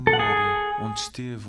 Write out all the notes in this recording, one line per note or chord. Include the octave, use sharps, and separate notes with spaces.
A4
F#5
G#4